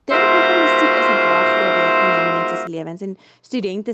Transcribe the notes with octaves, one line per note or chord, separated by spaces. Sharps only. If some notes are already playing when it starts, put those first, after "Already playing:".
G#2 B2 F4 A#4 C5 E5